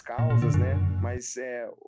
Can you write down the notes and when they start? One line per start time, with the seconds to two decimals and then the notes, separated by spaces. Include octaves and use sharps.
0.19 A#2
0.30 A#2
0.42 D3
0.54 F#2